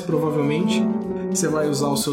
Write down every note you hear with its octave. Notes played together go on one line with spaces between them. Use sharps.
B3
B3
A3
A3
F#3
G3
F#3
F#3
G3
B3
G3
A3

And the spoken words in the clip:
provavelmente você vai usar o seu